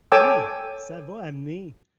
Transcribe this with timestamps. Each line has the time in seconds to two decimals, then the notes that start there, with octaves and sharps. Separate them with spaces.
0.12 A4 C#5 G5 G#5 D6 E6